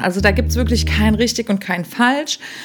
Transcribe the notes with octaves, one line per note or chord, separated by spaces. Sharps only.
D#2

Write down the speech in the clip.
Also da gibt es wirklich kein richtig und kein falsch.